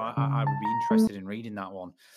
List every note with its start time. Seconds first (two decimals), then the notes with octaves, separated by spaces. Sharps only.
0.17 C#3
0.47 A5
0.65 A#5
0.91 A3